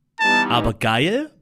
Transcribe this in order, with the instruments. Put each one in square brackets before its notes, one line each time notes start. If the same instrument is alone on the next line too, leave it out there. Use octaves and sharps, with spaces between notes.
[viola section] E3 G3 B3 D#4 [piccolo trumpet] A5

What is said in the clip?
aber geil.